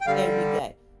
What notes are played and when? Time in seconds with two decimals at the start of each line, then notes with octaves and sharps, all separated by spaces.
0.01 G5
0.07 D3 G3 F5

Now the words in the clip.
hairy guy